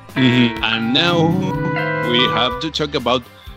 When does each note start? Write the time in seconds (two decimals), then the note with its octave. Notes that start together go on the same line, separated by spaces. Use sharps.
0.16 A3 E4 A#4
0.73 C#3 G5 F6
1.09 G#2 D#3
1.46 A2 D#3 B4
1.76 C5 E5 F5
2.19 D6